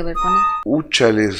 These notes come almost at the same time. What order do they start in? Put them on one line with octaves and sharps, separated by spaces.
D#6 A#5 A5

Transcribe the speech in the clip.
ver con ella. Úchales.